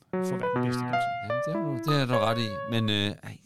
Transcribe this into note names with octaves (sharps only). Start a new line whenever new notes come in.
F#3
B4
B2
F5
D5
E4
D#6
C#5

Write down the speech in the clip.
for at være den bedste gennem tiden. Jamen, det har du, det har du ret i. Men øh,